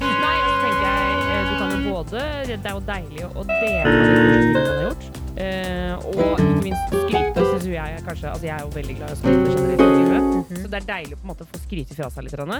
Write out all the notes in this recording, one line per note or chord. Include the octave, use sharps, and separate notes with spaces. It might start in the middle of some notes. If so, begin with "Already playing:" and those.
C#4 B4 C6
E5
A#2 D3 D#4
C5
D#4 E4 B4 F5
F#2 D3
G5
G4 C#5
G#4 F#5 G#5
G4 B4 C5
C3 F#3 C4
C#4 F#4 G#4 A4 C5 D#5